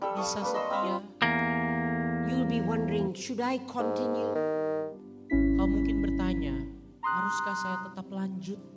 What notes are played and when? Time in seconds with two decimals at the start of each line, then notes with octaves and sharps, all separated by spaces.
0.02 G3 A4 E6
0.17 F5 A5 C#6 D#6
0.41 A#3 D4 B4
0.54 D#5 C6 C#6 E6
0.70 C4 F5 B5 E6
0.82 F3
1.22 E2 A#3
3.79 G#2
4.35 D#3
5.30 G#1 C#4 E4 B6
7.03 A#5 C6 D#6 F#6